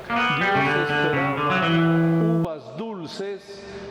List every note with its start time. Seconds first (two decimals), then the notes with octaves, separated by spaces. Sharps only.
0.10 A#3
0.16 B3
0.41 G3
0.55 C#3
0.65 D3
0.90 D3
1.13 C#3
1.37 D3
1.50 F#3
1.62 E3